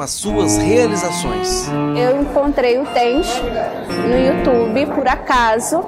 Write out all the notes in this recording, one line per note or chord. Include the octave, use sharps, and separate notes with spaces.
G#2
F3
F#4
D3
A#4 F5 C7
A#1 F#2 F3 A#3 F#4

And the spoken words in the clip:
as suas realizações. Eu encontrei o Tens no YouTube, por acaso,